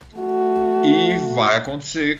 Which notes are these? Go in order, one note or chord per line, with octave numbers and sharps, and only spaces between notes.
A3 F#4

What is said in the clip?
e vai acontecer